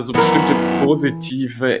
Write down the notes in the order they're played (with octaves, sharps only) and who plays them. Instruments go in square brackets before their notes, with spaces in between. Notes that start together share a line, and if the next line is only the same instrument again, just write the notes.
[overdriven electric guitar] F#2 B3 [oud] E3 A#4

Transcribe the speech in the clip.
so bestimmte positive